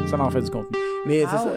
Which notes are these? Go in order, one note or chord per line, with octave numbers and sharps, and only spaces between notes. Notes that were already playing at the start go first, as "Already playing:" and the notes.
Already playing: F2 D3 G#3 G4
G4